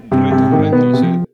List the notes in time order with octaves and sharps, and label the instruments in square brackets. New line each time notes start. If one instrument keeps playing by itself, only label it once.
[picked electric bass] G2 [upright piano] C3
[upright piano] C3
[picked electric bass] G#2
[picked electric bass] B2 [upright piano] D#3
[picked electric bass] G#2
[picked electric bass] B2 [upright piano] B3
[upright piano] C3
[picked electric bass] F3